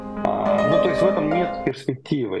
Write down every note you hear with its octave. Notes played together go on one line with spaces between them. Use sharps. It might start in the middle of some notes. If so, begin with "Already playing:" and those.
Already playing: G#3 C4
G#3
G#3 D5
D#5
C4 D5
D#5
G#3 D5
C4 F5